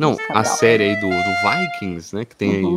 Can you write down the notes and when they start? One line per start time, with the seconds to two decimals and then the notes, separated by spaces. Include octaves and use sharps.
0.18 A4
0.42 A#4
0.59 D#5
0.64 E5
0.88 E5
1.11 F5